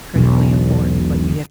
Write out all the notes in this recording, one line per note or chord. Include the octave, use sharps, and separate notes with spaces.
E1 B1